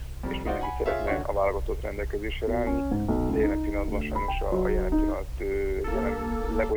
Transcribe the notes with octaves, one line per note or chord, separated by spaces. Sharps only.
F2 G3
D#4 F4 F#4 C5 D5
F#5 G#5 B5
F4 G#4 C#5 E5 F5
D3 F#4 C#5
B2
C#4
G#2
B1
C#2
D#4
D2
B5
G5
F#3
D#4
A#3 A4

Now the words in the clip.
és mindenki szeretne a válogatott rendelkezésre állni, de jelen pillanatban sajnos a, a jelen pillanat jelen